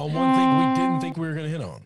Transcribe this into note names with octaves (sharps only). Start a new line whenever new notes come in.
C4